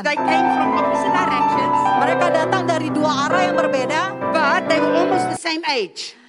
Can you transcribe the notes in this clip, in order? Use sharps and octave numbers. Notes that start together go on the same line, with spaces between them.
C3 F#3 C4 E4 A5
G5
F#5
A5
G5
F#2 E3 A3 C4 B5
C6
D5
E5
A5
F#2 D3 G3 A5
E6
D6
A5
C3 F#3 A3 D4 B5
B5
A5
G5
C3 E3 B3 F#5
C5
D5
E5
B2 F#3 C4 E4
E2 C3 G3
G2 D3 A3 D4 C5
C5
C3 F#3 C4 E4
A2 G3 C4 E4 D5
E5
G2 D3 G3 D5
B4
C5
E5
B2 F#3 A3 F#5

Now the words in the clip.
They came from opposite directions, Mereka datang dari dua arah yang berbeda but they were almost the same age.